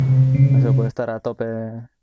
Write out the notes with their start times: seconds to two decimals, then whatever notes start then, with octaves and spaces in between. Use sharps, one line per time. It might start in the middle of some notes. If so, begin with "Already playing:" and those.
Already playing: C3
0.35 C#3